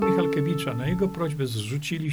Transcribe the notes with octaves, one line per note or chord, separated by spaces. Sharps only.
C#4 A4